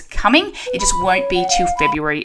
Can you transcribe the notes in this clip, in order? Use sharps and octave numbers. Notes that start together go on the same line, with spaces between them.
B4
B5
C#5
F#5
F5
B5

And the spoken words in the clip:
coming. It just won't be till February